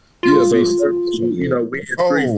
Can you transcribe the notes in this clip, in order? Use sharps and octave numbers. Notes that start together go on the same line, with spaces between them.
F4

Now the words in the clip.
Yeah, be serviceable. You know, we Oh.